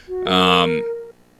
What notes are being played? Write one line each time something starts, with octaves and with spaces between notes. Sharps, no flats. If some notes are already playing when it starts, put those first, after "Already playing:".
F#4
A#4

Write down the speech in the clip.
Um,